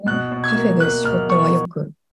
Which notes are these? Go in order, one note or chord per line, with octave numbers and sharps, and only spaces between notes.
B2 F#6
B2
G#6
A#3
A#3 F#6
B2 F6
B2 C#6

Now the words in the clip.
カフェで仕事はよく